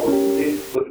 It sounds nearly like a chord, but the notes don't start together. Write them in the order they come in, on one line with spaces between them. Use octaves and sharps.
A#4 C#4 G4